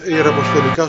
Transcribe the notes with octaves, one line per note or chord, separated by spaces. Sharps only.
A2 F3 A#3 C4 C5
G3 G4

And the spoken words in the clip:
ιεραποστολικά